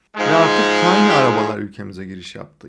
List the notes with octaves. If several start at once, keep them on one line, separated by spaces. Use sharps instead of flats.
G#2 F3 G#3
G4